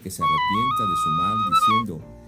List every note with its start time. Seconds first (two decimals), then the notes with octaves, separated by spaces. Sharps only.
0.21 C#6
0.38 B5
0.54 C#6
0.71 D#6
1.51 E6
1.61 D#6
1.71 C#6